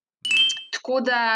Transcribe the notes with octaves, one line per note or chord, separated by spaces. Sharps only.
F#7
E7
G7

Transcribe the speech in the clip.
tako da